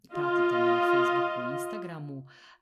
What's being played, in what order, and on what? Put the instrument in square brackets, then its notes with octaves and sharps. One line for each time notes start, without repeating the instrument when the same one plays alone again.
[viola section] F4 D#5